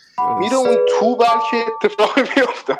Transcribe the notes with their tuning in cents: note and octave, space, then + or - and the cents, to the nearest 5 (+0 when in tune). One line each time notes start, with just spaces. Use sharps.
F#5 +0 B5 +0 D6 +0
G#4 +0 B4 -5 D5 -5
A5 +20 D6 -15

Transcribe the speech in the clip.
میره اون تو بلکه اتفاقی میفته.